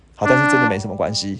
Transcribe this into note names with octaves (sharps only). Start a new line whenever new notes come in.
D4